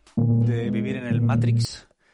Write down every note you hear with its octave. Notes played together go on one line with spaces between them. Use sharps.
A#2
B3
G#3
B3
A#2
A#2